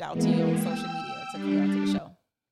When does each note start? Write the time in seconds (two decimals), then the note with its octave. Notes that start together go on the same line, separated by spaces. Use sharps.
0.10 E3 G#3 A#3 B3
0.57 G5 E6
1.32 G3 D4